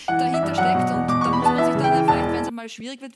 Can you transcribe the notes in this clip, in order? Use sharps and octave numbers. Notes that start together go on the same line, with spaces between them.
E3 F#5
E3
E5
G2
F#3 F#5
B2
E2
B2 D6
E2 C#6
B5
B3 A5
E3 E5
C#3
G5
E3
E1 A5
E3